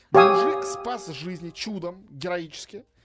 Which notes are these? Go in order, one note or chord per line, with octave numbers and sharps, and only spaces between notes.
G4 C#5 F5 G#5 D#6 E6